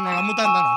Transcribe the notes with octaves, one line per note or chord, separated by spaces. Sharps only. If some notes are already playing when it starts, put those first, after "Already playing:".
Already playing: G#5 C#6 E6
E7
D#7
G#5 C#6 E6 E7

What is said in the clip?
no, la mutanda no,